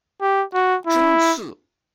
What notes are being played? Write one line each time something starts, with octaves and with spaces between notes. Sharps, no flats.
G4
F#4
E4